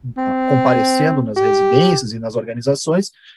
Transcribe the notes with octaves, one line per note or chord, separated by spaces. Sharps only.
C4
G4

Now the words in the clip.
comparecendo nas residências e nas organizações,